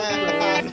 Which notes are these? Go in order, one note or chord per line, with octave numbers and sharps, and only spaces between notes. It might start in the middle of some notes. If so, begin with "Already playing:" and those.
Already playing: G#4
D4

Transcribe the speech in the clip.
Aeroplane.